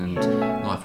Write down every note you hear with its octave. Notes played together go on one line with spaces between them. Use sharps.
B2 A3 C#4 A4 C#5
E5 G#5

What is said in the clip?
and yeah. life